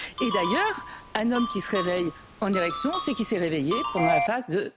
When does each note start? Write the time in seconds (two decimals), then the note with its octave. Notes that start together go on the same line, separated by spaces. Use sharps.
0.18 C6 D6
0.31 B5 C#6
0.44 C6 D6
1.35 C6 D6
1.75 C#6 D#6
2.53 E6
2.70 D6 E6
2.93 C#6 D#6
3.71 C6 D6
3.84 A#5 C6
3.97 F5 G5
4.10 F5 G5